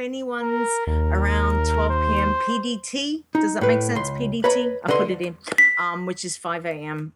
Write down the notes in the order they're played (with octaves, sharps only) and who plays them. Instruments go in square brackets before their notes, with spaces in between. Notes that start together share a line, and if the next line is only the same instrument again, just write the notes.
[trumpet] A#4
[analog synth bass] D#2 [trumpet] A#4
[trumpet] C5
[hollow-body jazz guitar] D#4
A2 B4
C#2 C6
B4 C#5 D#5 A#5 B5
D3 B4 D#5 C6
[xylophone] B6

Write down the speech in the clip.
anyone's around 12 p.m. PDT, does that make sense? PDT, I put it in, um, which is 5 a.m.